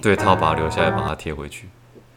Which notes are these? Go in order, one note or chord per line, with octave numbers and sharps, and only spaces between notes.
A2 F#3 D#4
B3
A2 F#3 G3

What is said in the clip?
对，他要把它留下来，把它贴回去。